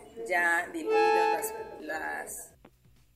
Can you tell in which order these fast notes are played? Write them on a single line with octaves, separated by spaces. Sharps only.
A4 A5 G#5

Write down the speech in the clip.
ya diluidos las, las